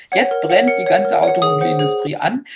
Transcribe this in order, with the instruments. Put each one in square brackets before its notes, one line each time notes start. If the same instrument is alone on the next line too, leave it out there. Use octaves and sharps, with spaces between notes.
[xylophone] C#5 F#5
A#4
C#5 F#5
A#4 C#7
C#5 F#5
A#4
C#5 F#5
G#4 D#6
C5 F#5
G#4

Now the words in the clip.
Jetzt brennt die ganze Automobilindustrie an.